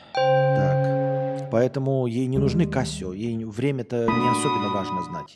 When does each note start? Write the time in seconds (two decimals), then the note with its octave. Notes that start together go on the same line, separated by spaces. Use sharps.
0.15 C#3 C5 G5
2.36 D#2 G3 G#3
4.08 A#2 A3 D4 F#4 B5 D#6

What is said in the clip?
Так. Поэтому ей не нужны Кассио, ей время-то не особенно важно знать.